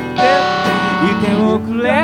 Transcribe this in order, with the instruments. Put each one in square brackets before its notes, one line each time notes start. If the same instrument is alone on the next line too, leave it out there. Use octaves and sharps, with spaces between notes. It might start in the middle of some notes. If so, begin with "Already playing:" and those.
[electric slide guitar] F#3 D5 [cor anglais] F#4 [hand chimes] F#5